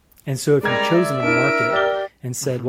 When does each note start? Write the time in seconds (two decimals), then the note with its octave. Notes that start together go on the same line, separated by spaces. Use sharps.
0.63 G3 G#3 A#4 D5 A#5 G#6
0.92 E5
1.23 D4 E4 A#4 D7
1.73 G4 D5 G7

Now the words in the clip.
And so if you've chosen a market and said, mm-hmm.